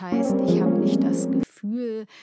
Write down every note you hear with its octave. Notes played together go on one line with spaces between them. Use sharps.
A#3 C#4
C4
G3 A#3
F3 G#3
A#3 C#4